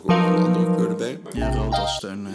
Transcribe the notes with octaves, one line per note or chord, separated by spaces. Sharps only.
F3 F#3 D#4 A#4 B4 F5
A#1 C3
D#5 F5 G5 A#5